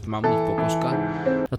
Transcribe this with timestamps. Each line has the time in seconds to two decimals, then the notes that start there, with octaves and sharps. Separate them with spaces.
0.24 E3 A4
0.58 E3
0.92 G#2
1.26 C4